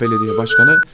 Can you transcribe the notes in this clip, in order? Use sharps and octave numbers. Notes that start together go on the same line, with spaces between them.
D#6
A4
F#6